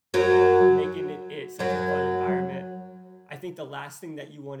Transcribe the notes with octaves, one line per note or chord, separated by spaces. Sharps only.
F#2 F#3
F#2 F#3